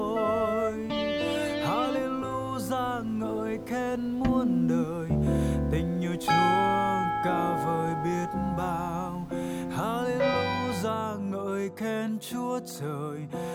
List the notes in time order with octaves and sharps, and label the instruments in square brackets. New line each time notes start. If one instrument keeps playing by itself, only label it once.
[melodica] E5
[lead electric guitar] D4
[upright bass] B3
[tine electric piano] D2
[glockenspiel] G#5 E6 G#6 C#7 G7
[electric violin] B4 G5 [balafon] C#5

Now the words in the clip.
Hallelujah, ngợi khen muôn đời. Tình yêu chúa ca vời biết bao. Hallelujah, ngợi khen chúa trời